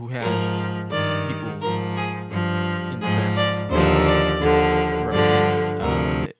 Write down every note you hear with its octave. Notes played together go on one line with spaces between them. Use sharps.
G#2 F3 A#4
G2 D#3 D5
G#2 F3 A#4
G#4
G2 F3
G#2 F3 G#4
D5
D#2 D3 F3 C5
D5
D#2 D3 F3
G2 D3 F3 D5
D2 C3 F3 A#4